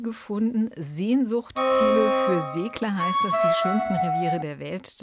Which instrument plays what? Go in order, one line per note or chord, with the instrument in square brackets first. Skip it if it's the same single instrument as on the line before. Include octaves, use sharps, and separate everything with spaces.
[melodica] C4 D#5 C#6
[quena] C#6
E5
F#5
F#5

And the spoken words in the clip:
gefunden. Sehnsuchtziele für Segler heißt das, die schönsten Reviere der Welt.